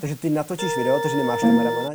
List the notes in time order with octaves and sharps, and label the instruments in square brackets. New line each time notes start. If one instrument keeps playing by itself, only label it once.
[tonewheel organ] A#4 A6
[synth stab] E3 A#3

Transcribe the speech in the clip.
Takže ty natočíš video, takže nemáš kameramana?